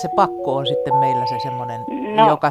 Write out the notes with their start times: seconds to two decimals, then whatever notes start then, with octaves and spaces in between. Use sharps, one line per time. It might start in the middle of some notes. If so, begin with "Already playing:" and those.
Already playing: A#4 F#5
0.13 F4
0.39 C#5
0.65 B4
0.91 A5